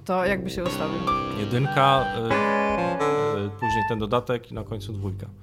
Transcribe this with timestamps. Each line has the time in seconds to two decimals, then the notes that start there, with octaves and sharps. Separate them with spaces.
0.22 C2
0.66 C2 G2 C#5
1.07 D6
1.65 G5
2.31 G#3 C#4 B4 D5
2.77 F3
3.00 D3
3.62 A5